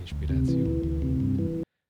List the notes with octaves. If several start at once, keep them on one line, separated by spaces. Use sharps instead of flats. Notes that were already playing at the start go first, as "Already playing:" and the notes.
D2
C3
E3
D2
D2
C3
G2
E3